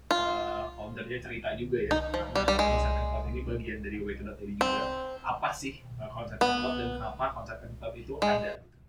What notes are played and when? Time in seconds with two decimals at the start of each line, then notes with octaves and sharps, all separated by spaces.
0.11 F4
1.91 D#4
2.14 F3
2.35 G3
2.48 G3
2.59 G#3
4.61 C4
6.41 B3
8.22 G#3